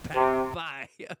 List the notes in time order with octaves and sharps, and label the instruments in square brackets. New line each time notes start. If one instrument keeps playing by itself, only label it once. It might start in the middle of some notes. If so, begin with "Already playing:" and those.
[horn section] C3